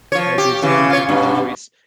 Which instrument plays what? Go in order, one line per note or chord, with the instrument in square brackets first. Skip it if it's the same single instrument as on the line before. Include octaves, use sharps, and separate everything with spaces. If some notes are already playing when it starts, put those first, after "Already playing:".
[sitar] F3 C#5
G4
C#3 E3
F4 C#5
G2 B2